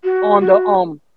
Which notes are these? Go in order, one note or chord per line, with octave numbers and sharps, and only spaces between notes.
F#4
F#4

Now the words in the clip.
on the um